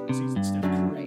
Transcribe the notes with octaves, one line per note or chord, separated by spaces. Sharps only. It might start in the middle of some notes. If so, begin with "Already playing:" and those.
Already playing: G3 B3 D4
C3
G2
F#2 D3 F#3 A3